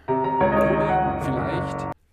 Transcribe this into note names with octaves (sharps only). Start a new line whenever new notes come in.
C3 A#5
C3 A#5
C#2 C#5
D#5
D#3 C#5
D#3 D#5
C#2 F#5
F#1
F#1
F#1
F#1